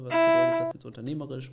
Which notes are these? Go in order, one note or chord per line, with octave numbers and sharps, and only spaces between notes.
E4